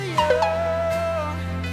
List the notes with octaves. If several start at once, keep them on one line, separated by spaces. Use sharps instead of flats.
A#5
B4
G#5